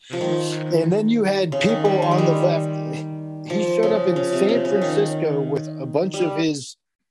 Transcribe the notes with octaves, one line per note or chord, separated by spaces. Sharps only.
F3
D#3
C#3
D#3
G3
D#3
G#3
G3
F3
C#3
C#3
C3
C#3
C#3
D#3
G3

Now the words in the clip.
Mm-hmm. And then you had people on the left he showed up in San Francisco with a bunch of his